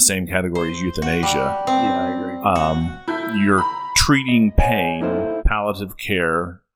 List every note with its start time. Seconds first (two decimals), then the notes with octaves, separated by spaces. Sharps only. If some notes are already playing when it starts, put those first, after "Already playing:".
0.55 C5
1.02 F#4
1.23 G3
1.67 C4
2.55 F#4
3.08 E4 G6 B6
3.58 A#5 B5
4.28 D#5
4.58 C5 C#5 D#5 F#5 G#5
5.01 A#3 D#4 E4 A4 C5